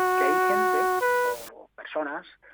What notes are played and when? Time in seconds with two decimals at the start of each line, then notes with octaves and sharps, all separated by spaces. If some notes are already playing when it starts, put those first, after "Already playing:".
Already playing: F#4
1.01 B4